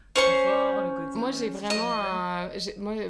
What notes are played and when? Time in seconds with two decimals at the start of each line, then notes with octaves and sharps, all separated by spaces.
0.16 C#4 C5 C#6
1.70 D#5